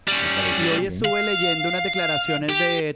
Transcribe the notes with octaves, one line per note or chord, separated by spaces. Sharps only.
G3 C#4
F5
G4